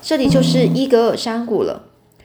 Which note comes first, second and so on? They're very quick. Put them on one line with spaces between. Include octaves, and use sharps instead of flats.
C#4 E3 B3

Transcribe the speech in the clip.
这里就是伊格尔山谷了。